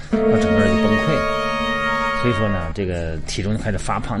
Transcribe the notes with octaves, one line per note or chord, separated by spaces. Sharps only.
A3 A#3 A#4 C#5 D#5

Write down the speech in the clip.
然后整个就崩溃了。所以说呢，这个体重就开始发胖。